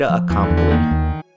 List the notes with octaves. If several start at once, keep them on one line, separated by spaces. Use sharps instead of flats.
F3
E2 E3
D3
E2
D3
D#3 A#3
D#2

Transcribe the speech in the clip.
accompli